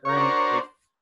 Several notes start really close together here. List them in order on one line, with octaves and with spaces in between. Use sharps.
C#5 A#4 F#4 D4 C5